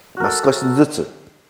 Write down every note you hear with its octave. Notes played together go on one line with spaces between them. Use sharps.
F#4 A4 A#4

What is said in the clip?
まあ、少しずつ